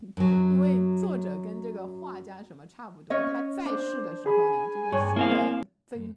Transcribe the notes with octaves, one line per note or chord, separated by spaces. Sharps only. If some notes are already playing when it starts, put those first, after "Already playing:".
F#2 F#3
C#4 C#5 D#5
D4 C5
G#4 G#5 B5
G2 C#5
A#3 C4 E4 F5